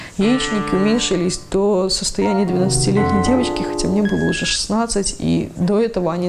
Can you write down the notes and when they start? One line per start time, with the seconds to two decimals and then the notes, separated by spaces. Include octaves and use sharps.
0.22 D3
2.22 F5 A#5
2.47 C3 D#3 F#4
2.96 F2 D4 A4 F#5 C6 B6
3.25 D4 F4 G#4
4.05 G#6